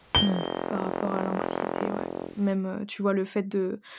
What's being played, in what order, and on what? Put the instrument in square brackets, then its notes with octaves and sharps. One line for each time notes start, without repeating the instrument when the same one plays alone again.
[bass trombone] F1 [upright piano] G7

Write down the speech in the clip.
mmh. par rapport à l'anxiété, ouais. Même, tu vois, le fait de